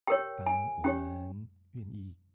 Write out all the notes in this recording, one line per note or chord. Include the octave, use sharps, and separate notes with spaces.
G4 A#4 C#5 G5
G#5
C#4 G4 C#5 G5